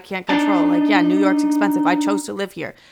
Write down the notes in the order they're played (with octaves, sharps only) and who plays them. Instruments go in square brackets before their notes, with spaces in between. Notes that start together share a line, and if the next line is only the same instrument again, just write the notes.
[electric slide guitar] D4 D#4 A5